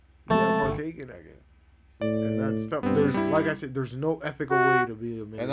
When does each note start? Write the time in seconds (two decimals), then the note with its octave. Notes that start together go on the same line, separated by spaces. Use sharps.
0.30 F3 G#3 A3 C4 A5
0.63 G1
2.01 A2 D5
2.83 G2 B3 C4
3.14 G2 G3 E4
4.51 F#4